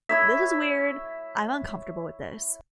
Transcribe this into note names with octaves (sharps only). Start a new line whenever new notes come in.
E4 C#5 E5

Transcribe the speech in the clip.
this is weird. I'm uncomfortable with this.